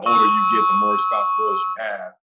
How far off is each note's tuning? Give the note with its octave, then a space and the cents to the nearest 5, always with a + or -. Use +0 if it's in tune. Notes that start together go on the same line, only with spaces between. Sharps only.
C#6 +0 E6 -30